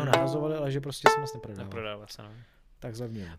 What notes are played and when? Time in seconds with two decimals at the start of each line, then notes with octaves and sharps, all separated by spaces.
0.13 E3
1.06 A4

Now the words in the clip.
ho nahrazovali, ale že prostě se moc neprodává. Neprodává se, no. Tak za mě.